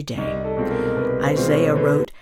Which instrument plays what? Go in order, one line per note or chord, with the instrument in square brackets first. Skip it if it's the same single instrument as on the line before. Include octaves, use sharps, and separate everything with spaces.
[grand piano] C2 [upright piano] D#4
[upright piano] A4
[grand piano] B2 G#3 C4 F4
[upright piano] A#4
A#4
[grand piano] C2 [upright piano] B4
[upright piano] C5
[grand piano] B2 G#3 C4 F4
[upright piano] C#5
[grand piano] D3 [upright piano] B4